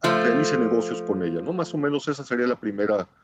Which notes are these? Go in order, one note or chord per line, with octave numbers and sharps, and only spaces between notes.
F3 A3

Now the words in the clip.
realice negocios con ella, ¿no? Más o menos esa sería la primera